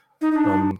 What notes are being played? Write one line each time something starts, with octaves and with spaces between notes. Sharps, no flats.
D#4
D#4
D4